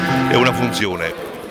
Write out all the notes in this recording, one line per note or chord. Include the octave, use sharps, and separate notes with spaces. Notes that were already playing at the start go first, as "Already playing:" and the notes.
Already playing: F2 E3
C3